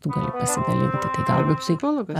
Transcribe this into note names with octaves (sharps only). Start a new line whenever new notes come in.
B3
F3 A3
B3
D4
C3 C4
G3
C3